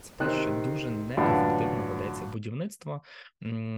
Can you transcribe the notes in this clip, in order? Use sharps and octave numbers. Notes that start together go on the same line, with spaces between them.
C3 D#3 C4 F#6
F#2 A2 D3 E3 D4 F4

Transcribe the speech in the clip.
Це те, що дуже неефективно ведеться будівництво.